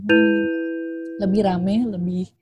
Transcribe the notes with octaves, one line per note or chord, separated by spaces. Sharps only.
E4 B4 G6 D#7 F7